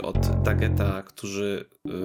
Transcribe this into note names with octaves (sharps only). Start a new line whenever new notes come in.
F1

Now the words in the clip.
od Dageta, którzy